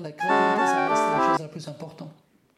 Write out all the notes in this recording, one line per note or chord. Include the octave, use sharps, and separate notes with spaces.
G#5
G#3 C#4 F#4 A5
C#4 F#4 A5
G#5
G5
A3 D4 G4
C4 E4 G4